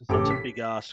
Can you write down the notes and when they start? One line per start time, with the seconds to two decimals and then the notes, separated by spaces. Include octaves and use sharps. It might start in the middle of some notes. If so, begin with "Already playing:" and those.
0.09 A1 G4 A4 D6
0.31 B6